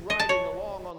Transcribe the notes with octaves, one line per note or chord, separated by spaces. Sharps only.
D#5
A5
C#5